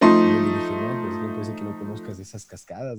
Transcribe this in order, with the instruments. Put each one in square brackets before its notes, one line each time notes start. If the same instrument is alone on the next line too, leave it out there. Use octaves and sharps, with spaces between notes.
[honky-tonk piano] F3 A3 D#4 C6